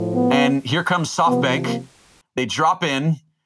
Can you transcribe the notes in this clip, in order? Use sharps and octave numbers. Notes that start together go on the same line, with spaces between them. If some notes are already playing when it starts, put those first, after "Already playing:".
Already playing: A2 F3
B3
C3 F3 B3
A#3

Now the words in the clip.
And here comes SoftBank. They drop in.